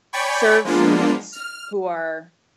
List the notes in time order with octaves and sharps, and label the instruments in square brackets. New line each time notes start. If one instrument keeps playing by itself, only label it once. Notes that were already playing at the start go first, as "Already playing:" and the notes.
[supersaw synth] C#5 D5 G5 G#5 B5 C#6
F3 G#3 A#3 B3 D4 F4
F6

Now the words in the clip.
serve students who are